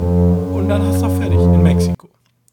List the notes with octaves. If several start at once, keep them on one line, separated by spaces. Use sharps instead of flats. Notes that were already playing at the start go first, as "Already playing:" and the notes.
Already playing: F2
F#2
F2